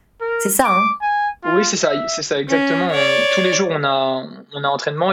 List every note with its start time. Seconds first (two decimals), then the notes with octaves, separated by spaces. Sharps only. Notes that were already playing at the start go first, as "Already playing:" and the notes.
0.21 A#4
0.64 D6
1.01 G#5
1.44 F4
1.83 E5
2.49 C#4
2.91 C#5 D5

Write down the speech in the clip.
C'est ça, hein Oui, c'est ça, c'est ça exactement. tous les jours, on a, on a entraînement.